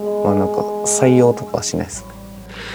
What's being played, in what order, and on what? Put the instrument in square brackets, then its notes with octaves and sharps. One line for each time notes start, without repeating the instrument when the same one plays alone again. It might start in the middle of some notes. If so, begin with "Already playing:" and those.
Already playing: [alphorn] G#3